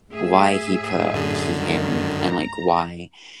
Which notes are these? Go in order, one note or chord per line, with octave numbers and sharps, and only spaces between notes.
A2 G#4 E5
F#2 D3
C#2 G2 D#3
A#5